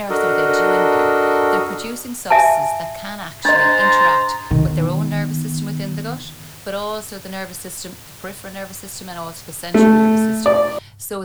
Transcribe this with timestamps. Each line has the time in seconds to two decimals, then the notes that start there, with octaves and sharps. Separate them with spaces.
0.10 D4 F#4 A4 A#4 D#5
2.30 E5 G#5 A5
3.45 G#3 D4 C5 D#5 A#5 A6
4.51 B2 D#3
9.74 A3
10.46 D5